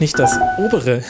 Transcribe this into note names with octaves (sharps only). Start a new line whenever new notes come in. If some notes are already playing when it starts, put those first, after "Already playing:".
F#6
G5
F#6
F#5